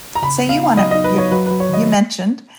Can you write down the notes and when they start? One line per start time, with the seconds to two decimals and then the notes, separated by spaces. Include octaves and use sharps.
0.15 A#5
0.22 C#3 B5
0.40 B3
0.49 F5
0.58 D#4
0.77 F#3 D#5
0.91 D#4 D#5
1.04 B4
1.14 F#3 C#5
1.31 F#3 B4
1.46 F#3 B4
1.60 C#5
1.69 D#3 D#5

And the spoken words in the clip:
say you want to, you mentioned